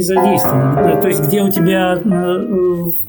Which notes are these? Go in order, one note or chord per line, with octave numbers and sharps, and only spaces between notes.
C4 F5 F#5 G#5 A5 B5
G#1
G#3 D4 G4 C#5 D#5 F5
E4
D#5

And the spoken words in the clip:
задействованы. Э, то есть, где у тебя э, э,